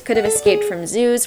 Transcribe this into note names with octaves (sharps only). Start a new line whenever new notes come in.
F#5
A4
D5
G#4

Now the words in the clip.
could have escaped from zoos,